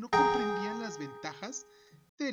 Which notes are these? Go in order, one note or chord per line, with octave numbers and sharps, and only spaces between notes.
G#4 G5 A#5